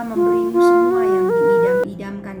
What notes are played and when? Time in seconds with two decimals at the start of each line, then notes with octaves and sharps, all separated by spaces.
0.15 F4
0.53 F4
0.91 F#4
1.30 A#4
1.67 B4